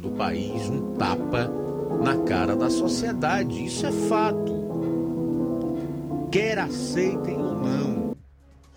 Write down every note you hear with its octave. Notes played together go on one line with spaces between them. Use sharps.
G#2 F3 B3
C4
G#2 F3 C4
F2 D3 F3 B3
B3
D4
G#4
F2 D3 F3 G#4
G#4
A4
A4
F2 E3 G#4
F4
C4
B3
F2 E3 C4
C4
E4
E2 B2
E2 B2
G#2 E3 G#4
A4
G#4
E4
G#2 E3 E4
E2 C3 E3 C4
B3
B3
B3
E2 C3 E3 B3
D4
C4
E4
F2 D3 F3
F2 D3 F3 F4
F4
F2 D3 F3
B3
C4
D4
F2 D3 F3 G#4
A4
F4
C4
D4
G#2 F3 D4
C4
B3
A3
F3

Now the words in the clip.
do país, um tapa na cara da sociedade. Isso é fato. Quer aceitem ou não.